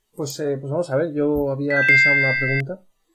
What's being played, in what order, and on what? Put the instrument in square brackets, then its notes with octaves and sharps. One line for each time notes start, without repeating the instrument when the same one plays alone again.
[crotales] B6
G6
E7
C7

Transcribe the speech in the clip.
Pues, eh, pues vamos a ver, yo había pensado una pregunta.